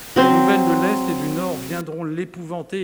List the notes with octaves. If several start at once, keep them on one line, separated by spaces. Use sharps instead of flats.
F#3 C4 C5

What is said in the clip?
Des nouvelles de l'Est et du Nord viendront l'épouvanter.